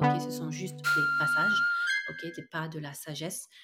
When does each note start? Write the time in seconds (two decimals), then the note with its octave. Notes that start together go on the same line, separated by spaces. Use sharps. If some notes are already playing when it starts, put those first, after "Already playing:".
0.01 D3 B3
0.85 F6
1.86 G6 G#6 C7